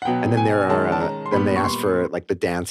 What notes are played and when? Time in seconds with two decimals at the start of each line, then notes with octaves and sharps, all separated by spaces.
0.02 F#5
0.05 B2 F#3 B3 G5
0.37 G#5
0.61 G#5
0.69 D#3 G#3 C#4 A5
0.92 A5
1.01 A#5
1.26 C6
1.32 A#2 G3 B3 B5
1.56 C#6
1.64 C6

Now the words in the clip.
and then there are uh, then they ask for like the dance.